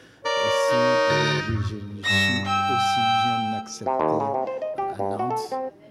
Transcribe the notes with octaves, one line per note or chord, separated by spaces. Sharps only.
A#4 C#5 D5
D#4
D3 F#4 A#5
F#2 A2
G2 E6 A#6
G5 E6
C3
D#2
C#3
C3
C5
D#5
G4
G2
F#4
A4
C4